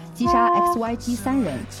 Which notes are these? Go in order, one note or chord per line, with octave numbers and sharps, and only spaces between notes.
F4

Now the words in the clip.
击杀 XYG 三人，